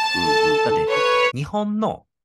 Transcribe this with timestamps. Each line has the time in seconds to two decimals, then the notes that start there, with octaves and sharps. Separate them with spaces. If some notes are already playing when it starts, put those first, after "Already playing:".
Already playing: A5
0.22 A4
0.89 B4 C#5